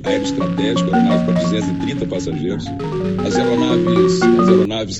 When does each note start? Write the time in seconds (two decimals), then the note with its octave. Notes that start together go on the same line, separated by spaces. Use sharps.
0.06 C#4 B4
0.24 C#4
0.40 F3
0.58 C#4
0.76 F3
0.93 A#3
1.10 F3 D#5
1.28 F3
1.36 D#5
1.45 F3
1.62 C#4
1.80 C#4
1.97 F3
2.14 C#4
2.32 A#3
2.49 A#3
2.66 C#4 F5
2.79 G#4
2.84 D#3
2.92 F#4
3.00 F#3 G#4
3.18 B3 G#4
3.31 A#4
3.35 B3
3.44 A#4
3.52 B3
3.57 D#4
3.70 F3 F4
3.87 F3
3.96 F#4
4.04 F3
4.22 A#3 F4
4.39 F#3
4.48 F#4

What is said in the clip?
aéreo estratégico, aeronave para 230 passageiros. As aeronaves, as aeronaves